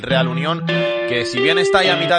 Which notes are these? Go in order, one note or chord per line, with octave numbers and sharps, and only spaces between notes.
E3
F4 D5
G4
D3 E5